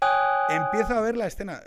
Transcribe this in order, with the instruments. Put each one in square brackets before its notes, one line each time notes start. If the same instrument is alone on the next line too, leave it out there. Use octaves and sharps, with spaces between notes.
[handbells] C#5 G5 G#5 D#6 F#6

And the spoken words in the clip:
Empiezo a ver la escena.